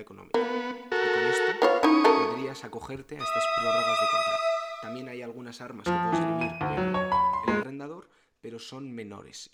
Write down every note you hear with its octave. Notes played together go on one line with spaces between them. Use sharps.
A#3 B3
F#4 A4 A#4
B3 F4 C#5 F5
C#4 D#4 E4 C#6 D#6
F#3 A3 A#4
E5 D#6
F3
E3
D#7
D2
F#3
C#5
B5
C6
G#3